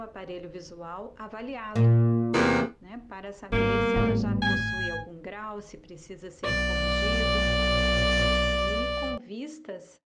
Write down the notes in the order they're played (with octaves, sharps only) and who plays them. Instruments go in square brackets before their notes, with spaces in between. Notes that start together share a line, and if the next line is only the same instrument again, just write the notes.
[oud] A#2
[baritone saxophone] E2 [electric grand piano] C3 E3 A#3
[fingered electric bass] G#1 [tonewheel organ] G2 G3 B3 [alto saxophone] A#3
[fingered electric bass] G#1 A2
[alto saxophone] G#5
[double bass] B1 [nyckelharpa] D5